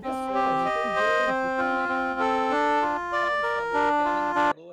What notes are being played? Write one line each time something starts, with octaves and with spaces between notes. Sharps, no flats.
C4
G4
D#5
C5
C4
F4
C4
A4
D4
F4
D5
A#4
D4
F4
D4